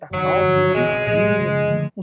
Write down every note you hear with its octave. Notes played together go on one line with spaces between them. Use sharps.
F#1 F#2 D#3 F#3
G2 D3 F3
B1 B2 G3 G#3 B3
B1 A2 F3 G#3 A3
F#1 E2 C#3 F3
D3 F3 A3